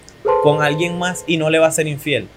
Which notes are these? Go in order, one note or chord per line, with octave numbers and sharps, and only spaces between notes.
G#4 A4 B4 C5 A5 C6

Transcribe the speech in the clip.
con alguien más y no le va a ser infiel.